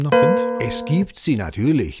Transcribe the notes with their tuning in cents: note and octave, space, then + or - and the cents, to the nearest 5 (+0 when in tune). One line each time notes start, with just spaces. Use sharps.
A#3 +0 B4 +30